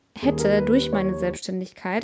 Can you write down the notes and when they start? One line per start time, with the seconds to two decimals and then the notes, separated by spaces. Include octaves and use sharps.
0.22 D#2 D#3 G3 G#4
0.40 A#4
0.57 B4
0.93 C#5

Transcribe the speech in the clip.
hätte durch meine Selbstständigkeit.